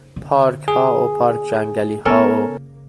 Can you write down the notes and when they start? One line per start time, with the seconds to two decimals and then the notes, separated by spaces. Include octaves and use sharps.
0.16 D3
0.68 G#4
2.05 B3 C#4 A4 A#4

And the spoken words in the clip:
پارک ها و پارک جنگلی ها و